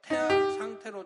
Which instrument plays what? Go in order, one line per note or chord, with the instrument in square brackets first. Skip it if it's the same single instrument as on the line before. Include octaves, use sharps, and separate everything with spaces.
[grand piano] D#4
G4